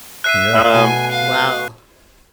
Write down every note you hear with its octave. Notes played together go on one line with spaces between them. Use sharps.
E5 F#6 C7 D#7
B2 A3 F#5 G#5
F5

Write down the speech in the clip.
Yeah. Um, Wow.